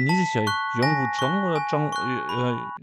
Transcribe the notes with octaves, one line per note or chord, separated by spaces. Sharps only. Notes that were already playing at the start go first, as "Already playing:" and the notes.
Already playing: B6
A5
C#6 F#6
G#5 A#6
C#6 F#6
G#5
C#6 F#6
B5